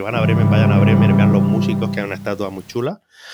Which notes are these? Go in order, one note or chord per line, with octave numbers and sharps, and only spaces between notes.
G#2 C#3 E3 G3